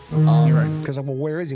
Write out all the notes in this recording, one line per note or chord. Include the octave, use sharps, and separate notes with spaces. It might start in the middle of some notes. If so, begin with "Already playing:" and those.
D#3